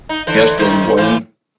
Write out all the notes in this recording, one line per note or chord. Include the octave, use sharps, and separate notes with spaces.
D#4
D3 E3 C5
G#2 D#3 C5
E3 F4 C5